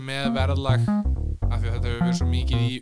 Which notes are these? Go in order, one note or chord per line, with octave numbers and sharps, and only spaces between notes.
A#3
F2
A#2
G#3
C2
D1
F#1
F1
F3
E2
C2
A#2